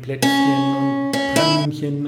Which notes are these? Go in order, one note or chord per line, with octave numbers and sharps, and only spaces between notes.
C#4
C#4
E4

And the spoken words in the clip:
Plätzchen und Pralinchen